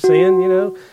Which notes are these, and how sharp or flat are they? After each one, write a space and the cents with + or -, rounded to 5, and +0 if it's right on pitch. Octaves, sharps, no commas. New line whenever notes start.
F#4 +10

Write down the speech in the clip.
sin, you know,